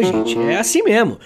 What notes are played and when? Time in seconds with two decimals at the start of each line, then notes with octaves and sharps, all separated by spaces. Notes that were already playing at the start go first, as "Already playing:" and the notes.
0.02 F#3
0.13 A2
0.24 A#2
0.35 A#2